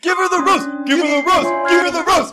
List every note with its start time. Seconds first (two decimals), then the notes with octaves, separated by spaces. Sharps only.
0.09 C6 D#6
0.38 C#4 D4
1.04 C7
1.41 D4 F4 C#5 E5 G#5 C6
1.64 C#5 F6 G#6 C7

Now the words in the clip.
Give her the rose! Give her the rose! Give her the rose!